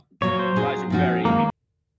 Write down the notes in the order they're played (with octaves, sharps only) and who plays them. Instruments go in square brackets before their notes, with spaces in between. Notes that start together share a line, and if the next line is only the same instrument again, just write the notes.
[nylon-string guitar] A#2 F#3 A#3 [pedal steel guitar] C#5
[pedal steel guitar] C5
[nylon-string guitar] A#2 F#3 A#3 D#4 G#4
A#2 F3 C4 D#4 F#4
[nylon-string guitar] D#3 G#3 C#4 [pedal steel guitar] A#3